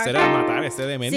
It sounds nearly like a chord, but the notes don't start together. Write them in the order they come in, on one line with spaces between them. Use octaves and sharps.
G4 F4 A4 D#4